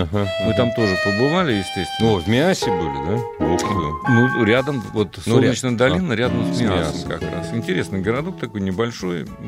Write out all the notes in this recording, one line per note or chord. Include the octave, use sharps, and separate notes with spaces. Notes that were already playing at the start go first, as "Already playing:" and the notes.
E5
D#5
G5
G#4 A#4
B3 D#4 F4 G#4
C6
G#5 C#6 G6
C#3 F3 G#3 C4 D4
E3 G#4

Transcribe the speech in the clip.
Ага, Мы ага. там тоже побывали, естественно. О, в Миасе были, да? Ух ты. Ну, рядом, вот Ну, Солнечная ряд- долина рядом с, с Миасом Миасом как как раз. Интересный городок такой небольшой,